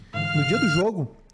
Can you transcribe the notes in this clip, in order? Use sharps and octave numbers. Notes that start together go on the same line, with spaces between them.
G#2 D3 E3 F5 F6